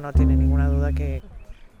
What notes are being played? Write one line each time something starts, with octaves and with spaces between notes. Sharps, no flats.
D2 C4